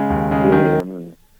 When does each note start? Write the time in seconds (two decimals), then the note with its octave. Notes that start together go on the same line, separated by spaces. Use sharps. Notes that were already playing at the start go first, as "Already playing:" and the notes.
Already playing: C#3 G#3
0.10 D#2
0.31 C#3 G#3
0.52 D#3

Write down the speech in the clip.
Eh,